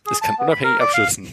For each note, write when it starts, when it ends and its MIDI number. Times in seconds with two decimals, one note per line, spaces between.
0.06 0.17 68
0.22 0.35 81
0.38 0.48 59
0.51 0.60 83
0.64 0.78 70
0.80 0.92 74
0.94 1.07 77